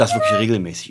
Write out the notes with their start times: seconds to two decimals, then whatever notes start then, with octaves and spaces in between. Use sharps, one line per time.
0.10 F5
0.19 D#5